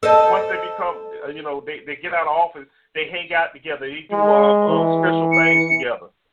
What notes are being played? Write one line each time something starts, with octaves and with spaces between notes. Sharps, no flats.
A4 C5 D#5
G#3
E3
C#7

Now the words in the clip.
once they become, uh, you know, they they get out of office, they hang out together, they do um uh, special things together.